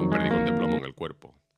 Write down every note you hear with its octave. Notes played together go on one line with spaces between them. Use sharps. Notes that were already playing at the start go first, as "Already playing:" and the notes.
Already playing: F2 D#3 F#3
G#3
A#3